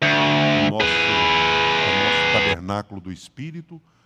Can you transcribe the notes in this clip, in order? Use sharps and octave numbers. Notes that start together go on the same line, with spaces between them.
D2
G#4 B4